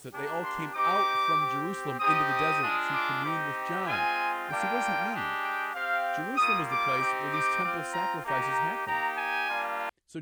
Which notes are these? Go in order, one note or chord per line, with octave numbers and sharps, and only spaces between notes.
A#3 D4 G4
C6
C4 D#4 G4 D6
C4 G4
C4 D#4 G4 D#6
D#6
G#3 D4 F4
D6
C4 D#4 G4
G#3 C4 F4 G#5
G3 A#3 D4 F4 G5
G#3 D4 G4
G5
C4 G4 F5
G3 A#3 F4 D#6
D6
C4 D#4 G4
D6
C4 F4
A#5
A#3 D#4 G4 A#5
A#3 D#4 G4 A#5
G#5
G3 A#3 D4 F4